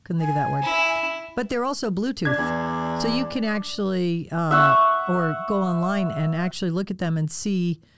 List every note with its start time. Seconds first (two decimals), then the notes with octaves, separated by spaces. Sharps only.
0.20 G#5
0.62 E4
2.25 D4 G#6
2.38 E2
4.51 E5 F#5 C#6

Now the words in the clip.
Couldn't think of that word, but they're also Bluetooth, so you can actually uh, or go online and actually look at them and see